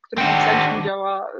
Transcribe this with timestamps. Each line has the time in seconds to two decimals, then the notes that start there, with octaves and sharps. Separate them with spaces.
0.18 D#3 C4 D4 F#4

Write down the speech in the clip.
który napisaliśmy, działa